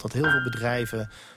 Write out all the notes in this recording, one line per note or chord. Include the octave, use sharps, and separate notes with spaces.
F6 G6